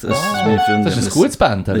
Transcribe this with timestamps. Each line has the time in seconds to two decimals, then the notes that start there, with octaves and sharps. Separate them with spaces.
0.10 C#5
0.22 C#5
0.34 F#5
0.46 A4
0.58 F#5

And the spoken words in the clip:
Das ist Ah, meine Freundin. Das ist ein gutes Bändeli.